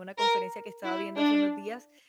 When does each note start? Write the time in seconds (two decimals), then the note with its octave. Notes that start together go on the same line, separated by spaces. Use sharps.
0.18 A#4
0.84 E4
1.17 D4